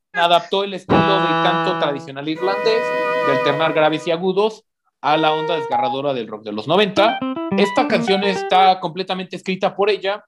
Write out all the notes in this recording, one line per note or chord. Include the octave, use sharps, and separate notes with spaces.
E3
B4 D#5
A#4
G#5
E4
G5
C4
E4
G3
B5
D4
A#3
F#5
A#4
G4
G#4